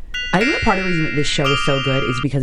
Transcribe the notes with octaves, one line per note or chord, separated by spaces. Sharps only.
F#6 B6 F7
F6 G#6 A#6 C7 D7 E7
D6 D#6 F6 D7 F7 G7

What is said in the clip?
I think that part of the reason that this show is so good is because